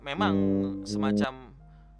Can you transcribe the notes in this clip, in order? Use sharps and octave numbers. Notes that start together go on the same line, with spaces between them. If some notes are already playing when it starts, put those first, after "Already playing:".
G2
G#2